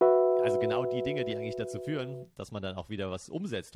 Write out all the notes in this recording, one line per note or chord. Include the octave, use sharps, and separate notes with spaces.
F#4 B4 E5